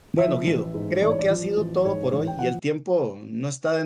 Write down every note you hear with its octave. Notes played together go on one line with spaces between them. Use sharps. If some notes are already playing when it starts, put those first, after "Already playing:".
F3 E5
A1
G#2
A1 D5
C#5
D5
F3
A1
G#2 C#5
A1
G5
F3 F#5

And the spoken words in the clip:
Bueno, Guido, creo que ha sido todo por hoy y el tiempo no está de